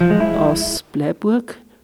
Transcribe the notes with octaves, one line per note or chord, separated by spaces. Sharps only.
F3
G#3
E4